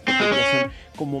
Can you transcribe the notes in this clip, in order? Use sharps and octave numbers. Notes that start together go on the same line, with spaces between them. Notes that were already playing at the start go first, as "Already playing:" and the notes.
C4
G#3
C#4